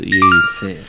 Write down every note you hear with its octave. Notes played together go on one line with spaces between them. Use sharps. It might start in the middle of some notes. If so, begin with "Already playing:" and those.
A#6
D6
F6